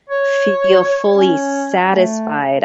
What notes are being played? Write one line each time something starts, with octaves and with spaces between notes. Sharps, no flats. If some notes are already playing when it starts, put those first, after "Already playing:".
C#5
C#4
A3